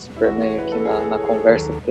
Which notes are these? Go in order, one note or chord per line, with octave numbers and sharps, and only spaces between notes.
E4
A1 A2 E3 G#3 F#4
C#5
B4
A4
G#4
A4
C#5
G#4
A4
D#2 D#3 F#3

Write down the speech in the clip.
Superman aqui na, na conversa, porque